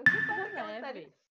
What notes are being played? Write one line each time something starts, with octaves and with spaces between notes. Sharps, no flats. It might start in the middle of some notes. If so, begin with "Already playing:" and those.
A6